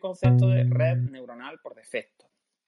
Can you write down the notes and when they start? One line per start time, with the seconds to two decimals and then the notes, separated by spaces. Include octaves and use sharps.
0.24 B2